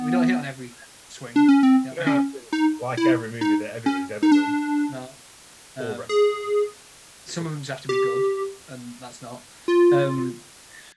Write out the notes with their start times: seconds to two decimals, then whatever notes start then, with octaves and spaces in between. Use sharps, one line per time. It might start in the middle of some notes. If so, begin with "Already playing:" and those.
Already playing: B3
1.36 D4
1.49 C#4
1.63 C4
2.07 C#4
2.53 D#4
2.97 E4
3.41 D#4
3.86 C#4
4.23 D#4
4.32 D4
6.09 G#4
7.89 G4
9.68 F4